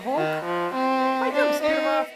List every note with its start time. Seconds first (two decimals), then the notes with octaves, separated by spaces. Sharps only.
0.16 D#3
0.45 F3
0.74 C4
1.34 D4
1.63 D#4